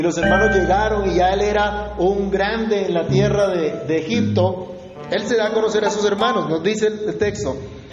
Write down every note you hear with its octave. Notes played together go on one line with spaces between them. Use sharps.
B1 G#3 D5 G5 A#6
C#2
E5
G#2
D3 A#3
E2 C#5
A5
G5 C6